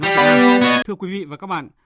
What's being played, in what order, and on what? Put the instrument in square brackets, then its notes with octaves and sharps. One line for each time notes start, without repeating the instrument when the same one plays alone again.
[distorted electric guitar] G3
[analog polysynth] B3 B4 D5
[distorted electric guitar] B3 F#4 [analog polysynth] D#5 G#6